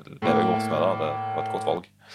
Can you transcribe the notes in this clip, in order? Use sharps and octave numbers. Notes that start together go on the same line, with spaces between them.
A2 A#3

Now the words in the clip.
lever godt med det. Det var et godt valg.